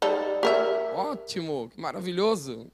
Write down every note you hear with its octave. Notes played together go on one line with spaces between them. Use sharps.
G3 D#4 A4
G4 A#4 E5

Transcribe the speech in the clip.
Ótimo, que maravilhoso.